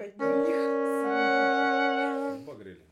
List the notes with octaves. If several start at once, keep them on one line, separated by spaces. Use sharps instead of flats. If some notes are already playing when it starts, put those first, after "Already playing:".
C#4 A#4 C#5 D5
F#5